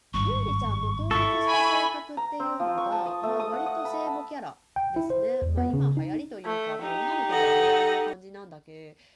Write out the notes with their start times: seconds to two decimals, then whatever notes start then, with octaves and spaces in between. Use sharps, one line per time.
0.14 G#1 G2 G3 C#6
1.11 E4 A4 C#6
1.48 G#5 B5
2.17 A#5
2.40 C4
2.60 F3
2.78 C#6
2.92 A5
3.06 D#5
3.23 A3
3.40 D#6
3.53 F#5
3.66 D#5
3.85 B5
4.07 A5
4.76 G5
4.96 E4
5.10 C5
5.42 E2
5.57 B3
5.73 C#3
5.97 D#4
6.45 A3
6.82 D#4 G4
7.29 A4 D#5 F#5